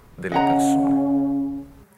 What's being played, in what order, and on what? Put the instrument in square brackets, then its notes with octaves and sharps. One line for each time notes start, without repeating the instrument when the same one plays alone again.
[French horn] C#3 [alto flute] C#4 [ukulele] D#5 F#5 A#5